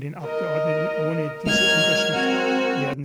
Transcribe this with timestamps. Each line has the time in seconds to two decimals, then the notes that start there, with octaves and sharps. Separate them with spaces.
0.21 A#4 D#5
1.46 F#3 G#3 A#4 F6 G#6
2.13 C4 F#4